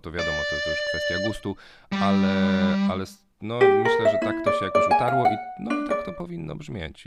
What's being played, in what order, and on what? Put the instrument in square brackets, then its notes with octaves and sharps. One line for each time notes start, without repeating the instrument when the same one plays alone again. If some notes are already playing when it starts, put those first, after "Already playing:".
[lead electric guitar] D5
G3
[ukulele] G4
A#4
E5
E4
D5
D5
G#5
F5
F#5
D4
D5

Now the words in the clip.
to wiadomo, to, to już kwestia gustu, ale, ale no myślę, że tak to się jakoś utarło i no i tak to powinno brzmieć